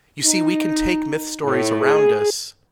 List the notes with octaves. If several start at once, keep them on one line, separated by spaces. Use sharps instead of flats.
D#4
A2
G#4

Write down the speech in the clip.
You see, we can take myth stories around us